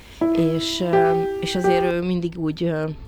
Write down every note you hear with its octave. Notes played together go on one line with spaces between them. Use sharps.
E4
G4
G4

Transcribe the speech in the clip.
és, és azért ő mindig úgy